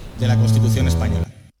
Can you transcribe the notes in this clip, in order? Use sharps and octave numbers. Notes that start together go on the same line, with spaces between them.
A2
E2